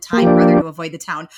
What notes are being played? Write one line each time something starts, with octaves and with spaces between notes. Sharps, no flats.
F3 A#3 D4 G4